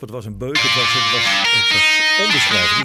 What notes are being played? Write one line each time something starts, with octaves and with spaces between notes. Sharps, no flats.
F4 D5
G2
A#4
D#4
G3 D4
G#3